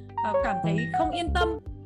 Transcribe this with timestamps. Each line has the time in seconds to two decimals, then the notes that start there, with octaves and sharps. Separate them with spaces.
0.17 A#5
0.34 C#5
0.48 G5
0.64 E3
0.78 A#6
0.94 F#5
1.13 F5
1.27 C#2
1.41 A4